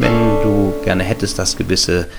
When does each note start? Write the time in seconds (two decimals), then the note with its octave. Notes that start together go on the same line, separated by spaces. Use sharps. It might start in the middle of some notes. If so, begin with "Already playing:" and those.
0.01 A3 C#4 D4 D5 E5 F5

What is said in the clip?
wenn du gerne hättest, dass gewisse